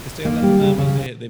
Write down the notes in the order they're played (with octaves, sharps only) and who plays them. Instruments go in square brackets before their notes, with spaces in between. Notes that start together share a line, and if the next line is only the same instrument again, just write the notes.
[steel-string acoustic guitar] A#3
G3
C#3
C#3